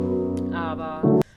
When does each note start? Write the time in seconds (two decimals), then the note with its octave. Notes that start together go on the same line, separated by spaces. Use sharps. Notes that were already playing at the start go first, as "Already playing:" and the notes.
Already playing: F#2 F#3 B3
1.03 D3 F#3 A3